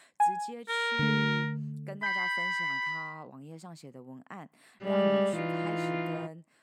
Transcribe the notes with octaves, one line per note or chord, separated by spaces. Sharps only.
G#5
A#4
D3 A3
B5 G6 C7
G3 G#3 D5
E3 D#4 F4